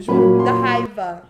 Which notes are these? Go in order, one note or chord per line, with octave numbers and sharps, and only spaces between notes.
A#2 F#3 A#3 C#4 B5
C6